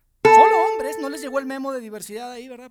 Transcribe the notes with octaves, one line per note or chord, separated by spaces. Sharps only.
A4